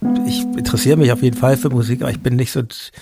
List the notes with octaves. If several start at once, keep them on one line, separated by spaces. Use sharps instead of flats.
G#3 B3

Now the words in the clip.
ich interessiere mich auf jeden Fall für Musik, aber ich bin nicht so ein